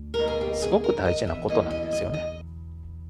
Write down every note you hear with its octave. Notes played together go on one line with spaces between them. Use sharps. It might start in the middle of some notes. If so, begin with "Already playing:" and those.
A#4
B2 A#3 D#4
G#4
G4
G#4
A#4
D#5
E5
B2 A#3 C#4 E4 D#5
D#5
D#5
D#5